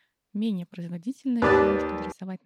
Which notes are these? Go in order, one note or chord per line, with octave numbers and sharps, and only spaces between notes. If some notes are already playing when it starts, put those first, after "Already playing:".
D#2 B4 D5 A5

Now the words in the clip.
менее производительны, чем что-то рисовать